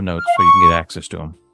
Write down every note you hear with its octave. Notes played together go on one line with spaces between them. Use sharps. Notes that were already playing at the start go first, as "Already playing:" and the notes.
F6
F5
C#6